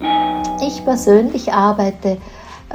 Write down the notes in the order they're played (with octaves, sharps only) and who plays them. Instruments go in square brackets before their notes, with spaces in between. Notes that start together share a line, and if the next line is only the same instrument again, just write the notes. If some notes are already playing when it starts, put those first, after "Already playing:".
[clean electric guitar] B1 D#4 G5 G#5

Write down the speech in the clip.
Ich persönlich arbeite